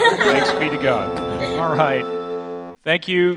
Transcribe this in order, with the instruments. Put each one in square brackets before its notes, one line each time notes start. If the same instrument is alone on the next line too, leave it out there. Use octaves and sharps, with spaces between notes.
[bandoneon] F2 [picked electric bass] B3 [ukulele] G#4 C#5 [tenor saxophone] A4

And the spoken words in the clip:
Thanks be to God. All right. Thank you.